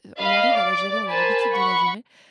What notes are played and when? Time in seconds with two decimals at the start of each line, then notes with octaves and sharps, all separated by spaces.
0.19 D#5 F5 B5
0.54 D5 D6
1.08 A#4 C5 G#5 A5 B5
1.53 F#5 B5 C#6